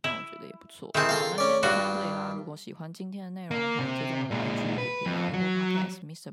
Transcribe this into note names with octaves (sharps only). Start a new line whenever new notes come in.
E4
D#3 G#3 C4 E4 A5
F4 A4 F5
C#4 D5
G2 D4 F4 F#4
A#3
C3
A#2 G#3
B4
F2
F#3